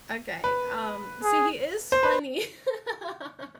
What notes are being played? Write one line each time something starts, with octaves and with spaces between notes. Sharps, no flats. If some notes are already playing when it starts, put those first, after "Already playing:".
B4
G#4
C5
B4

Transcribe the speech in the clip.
Okay. Um see he is funny.